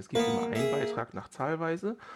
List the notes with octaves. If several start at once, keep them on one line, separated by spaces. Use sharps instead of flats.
A#3 B3 B4
G#4 E5